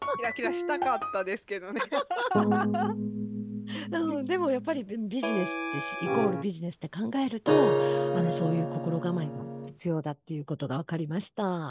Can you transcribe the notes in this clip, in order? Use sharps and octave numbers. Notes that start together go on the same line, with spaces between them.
C#6
B6
F4
G5
D#6
A2 G#3 B3
E4 B4 C#5 G#5 D6
A#2 C#3 G4
A#2 C#3 D#4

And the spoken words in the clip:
キラキラしたかったですけどね。うん、でもやっぱりビジネスってし、イコールビジネスって考えると、あの、はいそういう心構えが必要だっていうことが分かりました。